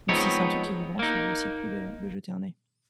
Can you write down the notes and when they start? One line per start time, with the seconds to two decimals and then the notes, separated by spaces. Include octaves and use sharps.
0.09 F3 G#3 B3 C4 D#4 C#5
0.99 A#3 D#4